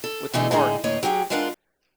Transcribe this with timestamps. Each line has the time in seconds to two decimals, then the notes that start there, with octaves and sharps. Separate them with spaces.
0.04 A4
0.33 B2 D3 E3 A3 D#4 G#4
0.51 A2 D3 G#3 D#4 G#4
0.84 D2 A2 A#3 C#5 D#5
1.03 F#3 G4 G#4 F#5
1.30 E2 G#3 D4 F4 A#4 F#5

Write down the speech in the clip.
with a heart